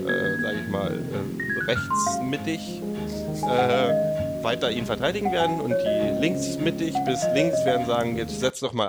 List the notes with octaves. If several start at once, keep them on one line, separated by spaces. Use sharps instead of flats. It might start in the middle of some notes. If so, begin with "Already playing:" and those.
Already playing: F#2 F#3
A#3 G#6
D#3 G#6
A#3 G#6
F2
F2
D#3
C3
F1
F3
A#6
F2 G#6
D#3 F#6
F#1 F6
G#3 C6
F#2 F5
C4
G#2
D#4
F3
G#3
D#2
D#4
D#3
G#3 G#5
G#2 F#5
C#4 F5
D#3 D#5
D#3
F#1
F#3
F2
G#3
C2
C4
A#2
C4 F#5
F#2 G#5
D#4
F3 C#5
F#3 D#5
C#2
C4
C#3
F3
C#2
C4
C#3 F#5
D#3 F5
F2 D#5
F2 C#5
C3 D#5
C#3 F5
F1
F1
D#2
G#3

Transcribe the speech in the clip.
äh, sage ich mal, äh, rechtsmittig, äh, weiter ihn verteidigen werden und die linksmittig bis links werden sagen, jetzt setz doch mal